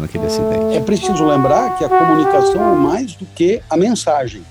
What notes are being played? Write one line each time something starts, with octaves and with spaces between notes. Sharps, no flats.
A3
F#4
F#4
G4
F4